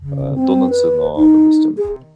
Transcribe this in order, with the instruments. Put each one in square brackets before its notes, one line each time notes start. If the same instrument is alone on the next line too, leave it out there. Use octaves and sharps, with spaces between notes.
[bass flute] C#3
C4
B4
D#4
G#4